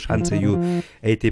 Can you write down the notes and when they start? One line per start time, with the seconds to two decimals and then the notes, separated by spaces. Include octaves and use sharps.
0.09 E2
0.20 F3
0.31 D#3
0.42 C3
0.53 F3